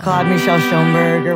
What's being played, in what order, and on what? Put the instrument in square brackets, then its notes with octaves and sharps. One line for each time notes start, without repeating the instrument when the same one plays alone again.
[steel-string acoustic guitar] C3 G3 [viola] B3 [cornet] G4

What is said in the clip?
Claude Michel Schoenberg or